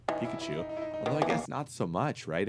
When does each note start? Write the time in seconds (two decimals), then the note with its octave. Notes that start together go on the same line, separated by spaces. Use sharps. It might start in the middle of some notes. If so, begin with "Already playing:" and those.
0.08 E3 D#4
0.24 E4
0.41 E4
0.57 D#4
0.69 D#4
0.77 E4
0.82 D#4
0.94 D#4
1.06 D#3 B3
1.22 E3 B3
1.30 A#3